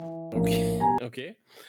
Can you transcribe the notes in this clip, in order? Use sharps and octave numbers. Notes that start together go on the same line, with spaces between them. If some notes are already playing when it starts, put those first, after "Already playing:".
Already playing: E3
A#1 A2 F3 A#3
B2 G3 G#5 A#5